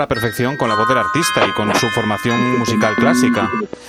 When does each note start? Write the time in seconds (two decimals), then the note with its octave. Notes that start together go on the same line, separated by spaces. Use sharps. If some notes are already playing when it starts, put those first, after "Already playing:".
0.15 E6 G6 A#6
0.68 C6 D#6 F#6
1.22 E6 G#6 C7 D#7 G7
1.75 E6 A6 C7 D#7 G7
2.29 C6 E6 G#6 C7 D#7
2.81 C#6 F#6 A6 C7
3.35 B5 D6 G6 C7 E7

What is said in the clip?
la perfección con la voz del artista y con su formación musical clásica.